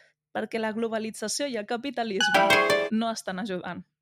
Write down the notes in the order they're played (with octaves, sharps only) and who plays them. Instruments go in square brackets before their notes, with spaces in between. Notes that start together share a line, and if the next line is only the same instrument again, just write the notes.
[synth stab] G#5 F#6
[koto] G3 E4 [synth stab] G5
[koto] G#4 C5 [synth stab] C#6
[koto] D5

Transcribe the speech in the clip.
perquè la globalització i el capitalisme no estan ajudant.